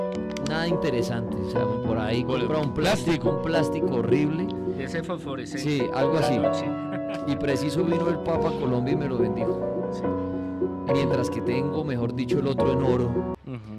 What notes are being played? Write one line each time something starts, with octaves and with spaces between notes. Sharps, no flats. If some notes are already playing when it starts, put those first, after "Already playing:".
Already playing: F#3 B4 D5
D2
D2
F#3 A#4 C#5
F#3
D2
B2 B4
E2
E2
F#3
E2
B2
F#3 A#4 C#5
G2 A#4 C#5
F#3
F#3
G2
F#3
E3
G2
G2
E3 B4
A#4 C#5
E3
D5 F#5
G2
C#5 E5
D3
D3
F#2
D3 B4
F#3
B4
F#3
C#2 A#4
B2
F#3
F#3 B4
A#4 C#5
F#3
B4 D5
F#3
B4
F#2 B4
F#2
F#3
F#2 A#4 C#5
B4
D3
B4
F#3
A#4
E2 B4
B2
F#3
E2 A#4 C#5
F#3
F#3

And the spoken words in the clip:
nada interesante. O sea, por ahí Por- compra un plástico, plástico. un plástico horrible. De ese fosforescente. Sí, algo así. noche. Y preciso vino el Papa a Colombia y me lo bendijo. sí. Mientras que tengo, mejor dicho, el otro en oro.